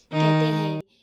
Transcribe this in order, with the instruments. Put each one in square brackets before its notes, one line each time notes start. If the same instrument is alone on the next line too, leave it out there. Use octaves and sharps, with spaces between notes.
[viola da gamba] D#3 D#4